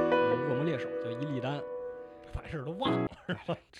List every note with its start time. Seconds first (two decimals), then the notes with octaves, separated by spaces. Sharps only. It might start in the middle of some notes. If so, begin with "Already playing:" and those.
Already playing: E3 B3 F#4 B4 D5
0.12 B4
0.32 B4
2.85 B2 F#3 C#4 E4 G#4